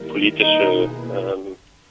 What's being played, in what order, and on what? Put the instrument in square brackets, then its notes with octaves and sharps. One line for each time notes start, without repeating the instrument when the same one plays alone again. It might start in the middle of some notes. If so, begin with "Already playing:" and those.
Already playing: [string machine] D#3 G3 A#3 E4 A#4
[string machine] B2 A#3 E4 G#4 B4 [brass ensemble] D#4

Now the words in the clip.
politische ähm,